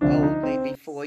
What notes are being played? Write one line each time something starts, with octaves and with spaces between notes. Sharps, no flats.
D2 C3 F3 D4
D#4
C4